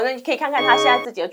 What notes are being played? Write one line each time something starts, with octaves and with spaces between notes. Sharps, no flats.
C#3 D#4 G#4 C#6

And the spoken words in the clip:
那你可以看看他现在自己的。